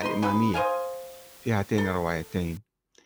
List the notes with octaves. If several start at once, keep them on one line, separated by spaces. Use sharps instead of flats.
D#4 B4 C6
C#4 D#4 F#4 B4
C5 D#5 F5 G#5
A4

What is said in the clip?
الإمامية في هاتين الروايتين؟